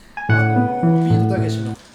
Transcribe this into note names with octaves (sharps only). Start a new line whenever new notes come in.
G#5
A2 F#5
B3
E3
A2
A2